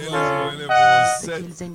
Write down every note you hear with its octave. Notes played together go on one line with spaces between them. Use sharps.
C#4 F4 A4
D#5 F#5